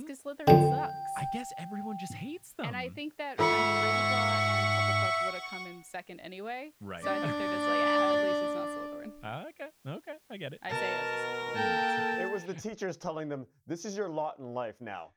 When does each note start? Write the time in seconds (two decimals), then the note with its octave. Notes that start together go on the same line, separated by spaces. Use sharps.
0.47 F2 D3 G5
3.39 G#2 F4 A4 E5 F#5 B5 C#6
7.04 D4 D5
10.69 B2 A#4 A5
11.55 A#3 A4 G5 A5